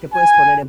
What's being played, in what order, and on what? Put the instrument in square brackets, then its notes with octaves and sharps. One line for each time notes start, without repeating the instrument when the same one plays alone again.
[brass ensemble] G#5